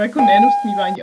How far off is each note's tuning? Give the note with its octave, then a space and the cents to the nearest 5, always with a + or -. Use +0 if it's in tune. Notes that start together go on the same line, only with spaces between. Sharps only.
G#5 -45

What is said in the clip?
jako nejenom stmívání,